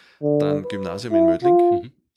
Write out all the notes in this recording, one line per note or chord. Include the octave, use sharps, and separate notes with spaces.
D3
B4
E4
F4